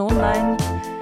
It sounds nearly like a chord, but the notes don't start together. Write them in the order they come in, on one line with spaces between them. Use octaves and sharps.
D5 F5 A#5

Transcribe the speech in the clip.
online.